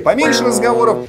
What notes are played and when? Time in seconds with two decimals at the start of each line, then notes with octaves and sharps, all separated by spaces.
0.21 B2 A#3 C4 A#4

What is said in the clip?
поменьше разговоров,